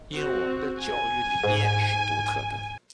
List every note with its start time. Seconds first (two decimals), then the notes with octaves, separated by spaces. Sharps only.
0.14 C4 F#4
0.81 G#5
1.44 G#2